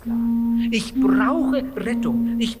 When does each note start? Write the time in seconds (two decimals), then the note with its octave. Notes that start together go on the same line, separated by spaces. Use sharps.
0.05 A#3
0.95 C4
1.84 A#3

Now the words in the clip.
klar. Ich brauche Rettung. Ich